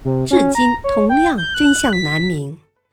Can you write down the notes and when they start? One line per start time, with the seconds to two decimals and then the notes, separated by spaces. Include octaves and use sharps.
0.05 C3
0.31 C#4
0.55 A#5
0.84 C#5
1.09 G5
1.38 G6
1.54 F#6
1.93 B6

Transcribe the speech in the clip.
至今同样真相难明，